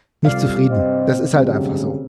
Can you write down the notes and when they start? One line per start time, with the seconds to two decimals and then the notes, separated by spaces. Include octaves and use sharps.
0.25 F2 C3 G3 D5 F5
0.69 G2 C4 D#5
1.35 D2 C#3 F#3 G3 C4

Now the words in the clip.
nicht zufrieden. Das ist halt einfach so.